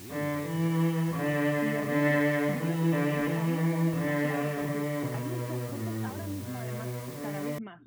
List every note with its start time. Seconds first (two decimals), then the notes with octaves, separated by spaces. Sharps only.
0.11 D3
0.46 E3
1.15 D3
1.86 D3
2.57 E3
2.92 D3
3.27 E3
3.97 D3
4.68 D3
5.03 B2
5.73 A2
6.08 G2
6.44 B2
7.14 D3